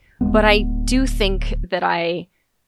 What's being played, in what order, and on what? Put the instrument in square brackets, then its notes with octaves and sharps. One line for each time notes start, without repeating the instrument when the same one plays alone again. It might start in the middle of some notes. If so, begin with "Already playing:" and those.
[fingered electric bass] D1 D2 G#3 B3